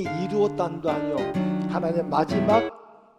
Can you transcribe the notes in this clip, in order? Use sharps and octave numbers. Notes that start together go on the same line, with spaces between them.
D3 F5
D4 D#4 A#4 D5
D2 F4 G4 D#5
D#3 F#3 D4 F4
F2 B2 D#3 F#3 E4 E5
E4 G#4 C#5 F#5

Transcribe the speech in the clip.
이루었단도 아니요. 하나님의 마지막